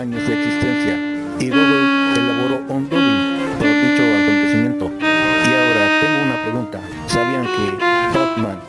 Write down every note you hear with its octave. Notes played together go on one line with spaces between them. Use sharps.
D4
C#4
C#4
D4
D#4
F4
F#4
F4
E4